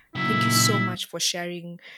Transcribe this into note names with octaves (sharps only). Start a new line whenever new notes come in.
A#2 C#3 F#3 D#4 E4 E6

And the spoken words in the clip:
Thank you so much for sharing